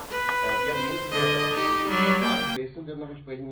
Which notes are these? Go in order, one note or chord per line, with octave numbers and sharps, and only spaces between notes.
B4
C5
D3 D#5
D#4 G4
F#3 G3
A#3 G5